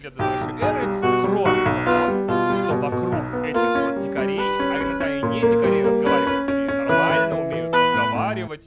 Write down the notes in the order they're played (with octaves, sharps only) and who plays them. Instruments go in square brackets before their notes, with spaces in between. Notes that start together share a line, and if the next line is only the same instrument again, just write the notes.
[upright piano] B1 [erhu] G4
[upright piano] B1
[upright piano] B1 [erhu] G#4
[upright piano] G3
[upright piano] B2 [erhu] F#4
[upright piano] G3
[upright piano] B1 [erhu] F#4
[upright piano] B1
[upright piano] B3 [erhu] F4
[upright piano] G3
[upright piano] B2 [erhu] F4
[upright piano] G3
B2
B2
B1
B3
[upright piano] A#3 [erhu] F4
[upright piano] C#4
G3
G3
[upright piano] G3 [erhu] B4
[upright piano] C#4
C#4
C#4
A#2
A#3
G3
A#3
[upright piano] C#4 [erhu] B4
[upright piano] C#4
C#4
C#4
[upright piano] E3 [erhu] B4
[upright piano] E3
E3
E3
[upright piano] B3 [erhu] B4
[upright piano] A2
A2